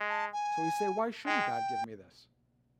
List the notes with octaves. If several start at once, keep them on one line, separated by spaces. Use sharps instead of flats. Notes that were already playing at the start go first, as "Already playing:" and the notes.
Already playing: G#3
A5
G#5
G#3 G5